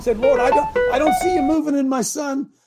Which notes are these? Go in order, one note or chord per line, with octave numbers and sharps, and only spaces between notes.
A#4
B4
A5
B4
C#5
F#5
F#5